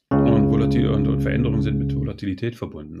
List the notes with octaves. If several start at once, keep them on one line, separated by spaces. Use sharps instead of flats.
C#2 C#3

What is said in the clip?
Und, Volatil und, und Veränderungen sind mit Volatilität verbunden.